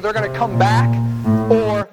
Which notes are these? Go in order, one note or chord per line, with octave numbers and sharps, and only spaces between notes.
C3
A#2
A2